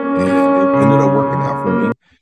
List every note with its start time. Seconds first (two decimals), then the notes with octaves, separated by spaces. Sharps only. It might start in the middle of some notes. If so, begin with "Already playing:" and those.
Already playing: A#3 C#4
0.26 C#4
0.73 C#3
1.20 C#3
1.67 A#3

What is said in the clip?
And it ended up working out for me.